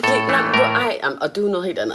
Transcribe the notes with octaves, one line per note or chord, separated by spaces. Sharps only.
A2 A4
E3 A3
A2 A#4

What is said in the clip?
Nej, hvor, ej, og det er jo noget helt andet.